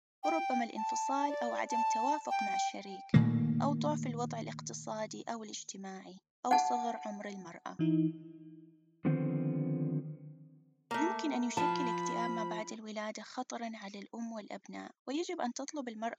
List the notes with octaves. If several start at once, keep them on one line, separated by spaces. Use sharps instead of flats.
G5
A5
D5
A5
G5
A#2 D#3 A3 A#3
F#5 A5
E3 D#4 E4
D3 D#3 F3 B3 C4 C5
A3 A#3
F3 A5 B5